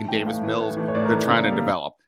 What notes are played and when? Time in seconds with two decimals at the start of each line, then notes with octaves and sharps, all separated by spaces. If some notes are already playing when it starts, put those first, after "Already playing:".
Already playing: A2 A5
0.08 E3 A3 G5
0.26 A2 F5
0.43 E3 A3
0.61 A2
0.76 E3 A3
0.88 C#5
0.95 A2 D5
1.05 A#4
1.11 E3 A3
1.17 A#4
1.28 C#3
1.45 G3 A#3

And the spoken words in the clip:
in Davis Mills. They're trying to develop.